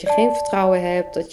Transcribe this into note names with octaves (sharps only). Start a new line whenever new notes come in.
D5 A5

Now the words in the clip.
je geen vertrouwen hebt, dat